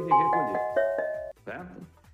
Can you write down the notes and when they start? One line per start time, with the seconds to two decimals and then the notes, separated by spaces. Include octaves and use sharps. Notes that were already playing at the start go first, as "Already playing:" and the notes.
Already playing: F#4 A4 C5
0.11 G#5 C6
0.33 D#5 F#5
0.54 D#5 F#5
0.76 C#5 E5
0.98 D#5